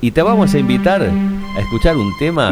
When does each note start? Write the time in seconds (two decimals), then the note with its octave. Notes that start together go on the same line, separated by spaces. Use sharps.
0.19 G3
1.36 C6